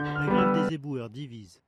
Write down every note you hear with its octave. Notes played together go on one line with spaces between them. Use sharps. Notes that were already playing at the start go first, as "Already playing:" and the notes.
Already playing: D3 G6
F6
G3 B3
E6